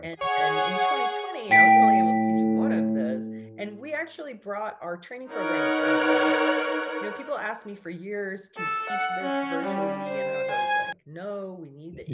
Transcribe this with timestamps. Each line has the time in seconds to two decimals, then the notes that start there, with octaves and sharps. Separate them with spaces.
0.21 G#4 C#5 F#5 G#6
1.51 A2 G5 B6 D7
5.30 D#4 A#4 B4 C#5 F#5
8.56 A4
8.90 F#5
9.23 C#4
9.63 G3
10.07 C5
10.51 G#5